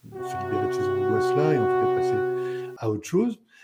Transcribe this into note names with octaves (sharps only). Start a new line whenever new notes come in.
C3 F#4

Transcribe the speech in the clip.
se libérer de ces angoisses-là et en tout cas passer à autre chose.